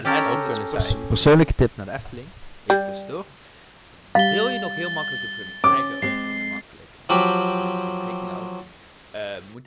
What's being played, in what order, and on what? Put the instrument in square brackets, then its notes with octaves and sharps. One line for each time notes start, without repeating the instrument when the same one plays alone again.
[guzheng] C#4 G4 A4 A#4 C#5
[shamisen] G3
[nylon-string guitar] G3 [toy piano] F5 [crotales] A6 G7
[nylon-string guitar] C#4 [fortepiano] D6
[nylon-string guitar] G#3 C4 [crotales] C7
[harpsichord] F3 F#3 C4 G4